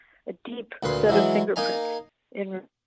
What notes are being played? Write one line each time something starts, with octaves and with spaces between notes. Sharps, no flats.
D2 A#2 B4 C6
E3 F#3 G#3 E4
A#3 D#4 D#5 G#5 A#5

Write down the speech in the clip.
a deep set of fingerprints in